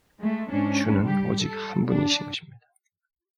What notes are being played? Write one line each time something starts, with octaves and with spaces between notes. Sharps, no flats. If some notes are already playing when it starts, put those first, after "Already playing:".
G#3 A3
G#2 C#4 D4
G3 G4
A4
D4